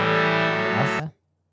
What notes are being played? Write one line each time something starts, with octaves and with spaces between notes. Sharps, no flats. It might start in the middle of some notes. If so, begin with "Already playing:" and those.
Already playing: A2 E3 G3
A4
A2 F#3